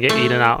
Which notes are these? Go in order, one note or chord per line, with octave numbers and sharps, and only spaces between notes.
A3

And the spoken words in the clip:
get Eden out,